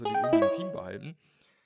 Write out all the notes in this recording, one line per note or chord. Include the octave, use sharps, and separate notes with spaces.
G#4
G5
D#5
E4
C#5